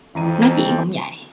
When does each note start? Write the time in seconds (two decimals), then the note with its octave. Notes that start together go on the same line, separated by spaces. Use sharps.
0.15 F2 E3 A#5 D#7